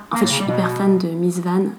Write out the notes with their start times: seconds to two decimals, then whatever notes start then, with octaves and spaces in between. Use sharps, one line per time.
0.14 A#3
0.22 A2
0.30 C#3
0.38 G3
0.46 B2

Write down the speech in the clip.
En fait je suis hyper fan de Miss Van.